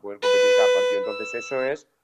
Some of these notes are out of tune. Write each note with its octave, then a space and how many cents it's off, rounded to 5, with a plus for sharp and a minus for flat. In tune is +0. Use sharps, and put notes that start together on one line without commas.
B4 +15
E6 +5